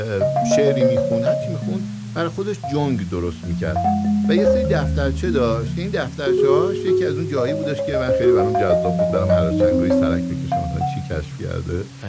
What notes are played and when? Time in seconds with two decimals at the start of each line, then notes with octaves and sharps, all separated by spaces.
0.20 C#3 D#5
0.36 F5
0.41 A#3
0.51 D#5
0.62 C#3
0.67 C#5
0.81 A#3 C5
0.97 C#5
1.02 F3
1.12 C#5
1.22 C#3 D#5
1.42 A#2
1.62 G#3
1.82 A#2
2.03 A#2
2.23 A#2
2.43 A#2
2.64 F#2 F5
2.84 F3
3.03 F#2
3.23 A#3
3.43 F3
3.64 F#2
3.76 F5
3.84 G#3 F#5
4.05 G#3
4.25 G#3
4.37 C#5
4.45 D#2 C5
4.65 D#3
4.85 D#2
5.06 C#4
5.25 A#3
5.46 C#3
5.67 F3
5.87 F3
6.06 C#4
6.26 A#3 F#4
6.38 G#4
6.48 G#2 F#4
6.67 A#3
6.87 G#2 F#4
7.08 G#2
7.27 F3
7.37 D#5
7.48 G#3 C#5
7.63 C#5
7.68 C#4
7.79 C#5
7.88 D#2
7.94 D#5
8.08 C#4 C5
8.24 F#4
8.29 C#4
8.39 F5
8.50 C#4
8.55 F5
8.69 F3 D#5
8.85 F3 F5
8.99 D#5
9.10 F#2 C#5
9.29 F3 D#5
9.51 D#4
9.60 C5
9.71 C4
9.90 C4 C#5
10.11 F3
10.30 C#3
10.51 F3 F5
10.71 C#3
10.81 F#5
10.92 F3
11.12 C#4
11.31 C3
11.52 C3
11.72 C#4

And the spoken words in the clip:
شعری می‌خوند هرچی می‌خوند برای خودش جنگ درست می‌کرد. و یه سری دفترچه داشت که این دفترچه هاش یکی از اون جایی بودش که من خیلی برام جذاب بود برم هر چنگایی سرک بکشم مثلا چی کشف کرده.